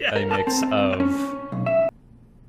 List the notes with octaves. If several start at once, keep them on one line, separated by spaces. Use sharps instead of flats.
A#4
A5
C4
C#4
B1
E5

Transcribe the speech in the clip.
Yeah. A mix of.